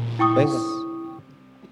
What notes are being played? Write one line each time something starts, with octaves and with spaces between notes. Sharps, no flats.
E4 G5 C#6 D#6